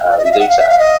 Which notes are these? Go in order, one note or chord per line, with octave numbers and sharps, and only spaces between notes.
D5
D#5
E5
F5
F#5
F5
E5
F5
D#5